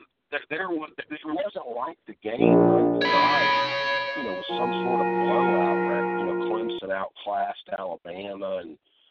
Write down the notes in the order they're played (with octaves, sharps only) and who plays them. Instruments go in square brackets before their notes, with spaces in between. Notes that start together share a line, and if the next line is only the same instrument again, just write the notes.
[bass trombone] A#1
[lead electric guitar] C#5 B5
[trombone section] A#1 A#2 A#4 [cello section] F#3 [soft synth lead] F4 [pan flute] G#5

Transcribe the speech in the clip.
there, there, was, there wasn't like the game Monday night, you know, was some sort of blowout where, you know, Clemson outclassed Alabama and–